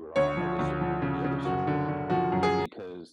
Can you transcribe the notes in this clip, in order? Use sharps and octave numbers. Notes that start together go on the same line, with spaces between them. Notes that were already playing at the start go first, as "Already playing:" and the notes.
D2 C#5
F3
D2
F3
C#3
C#3
F#1 F#4
D3
D3
F3 F#4
F#2
G#4